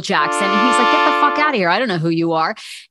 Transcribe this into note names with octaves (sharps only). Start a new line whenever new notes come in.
D4 F4 A4 D6